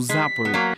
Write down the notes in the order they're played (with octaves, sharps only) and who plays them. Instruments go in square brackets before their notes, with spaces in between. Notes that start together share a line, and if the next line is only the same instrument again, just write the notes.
[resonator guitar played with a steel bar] G#3 [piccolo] B6
[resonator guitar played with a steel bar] B3
F#3 A#3